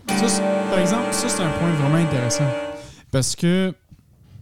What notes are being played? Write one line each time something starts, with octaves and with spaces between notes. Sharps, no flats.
A2 D3 D#3 G3 A3 C#4 D4